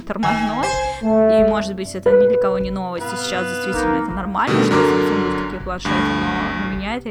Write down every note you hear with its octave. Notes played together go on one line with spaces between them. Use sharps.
D#3 G#5
C5 G#5
A3
B4
B3 B4 F5
A#3 D#4
B2 D3 D#3 G3 A3
F#2 D3 F#3 A#4 A#5 D6
D2 G2